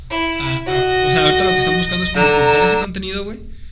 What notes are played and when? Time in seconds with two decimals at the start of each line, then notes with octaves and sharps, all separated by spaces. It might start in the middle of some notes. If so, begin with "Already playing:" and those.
0.11 E4
0.68 F#4 D#5
2.16 D3 A#5 E6